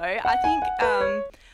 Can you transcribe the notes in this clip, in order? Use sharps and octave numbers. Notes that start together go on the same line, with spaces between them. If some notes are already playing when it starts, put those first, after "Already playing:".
F#5
G#5
F#5
B4
C#5